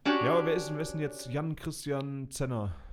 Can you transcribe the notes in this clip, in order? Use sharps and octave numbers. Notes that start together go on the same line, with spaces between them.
C#4 D4 F#4 G4 C#5